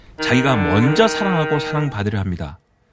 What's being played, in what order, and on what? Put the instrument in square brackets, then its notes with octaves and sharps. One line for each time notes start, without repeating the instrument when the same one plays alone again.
[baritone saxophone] D#3
D#3
D3
D3
D#3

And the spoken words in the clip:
자기가 먼저 사랑하고 사랑받으려 합니다.